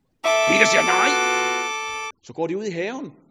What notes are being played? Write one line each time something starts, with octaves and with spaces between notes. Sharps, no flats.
A4 E5 D6
B3 F4 F#4